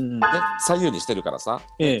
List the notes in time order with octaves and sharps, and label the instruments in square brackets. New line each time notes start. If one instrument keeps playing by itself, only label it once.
[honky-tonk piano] A5 C6 D#6 F#6 G#6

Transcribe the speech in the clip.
うんね、左右にしてるからさ、ええ。